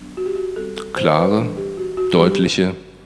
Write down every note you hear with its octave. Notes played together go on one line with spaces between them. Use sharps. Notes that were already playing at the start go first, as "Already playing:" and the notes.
Already playing: F#3 B3 D4
F#4
G4
F#4
G3 C4 A4
A4
C5
B4
E3 G3 D4 A4
G4
F#4
F#4
G3 D4 G4
G4